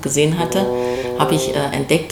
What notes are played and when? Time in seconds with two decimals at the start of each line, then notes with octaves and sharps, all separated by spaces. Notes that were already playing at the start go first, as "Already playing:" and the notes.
0.39 B2
0.49 B2
0.60 B2
0.97 C3
1.04 B2
1.20 C3